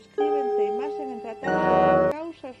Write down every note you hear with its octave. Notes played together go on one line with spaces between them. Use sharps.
G#4 G5
E2 D#3 F#3 F#6 A#6